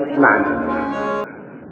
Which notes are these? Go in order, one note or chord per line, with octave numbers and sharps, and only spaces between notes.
D#4
C#3 F4
D#2 F4
C#4 F4
G#3 C#5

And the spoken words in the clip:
معا.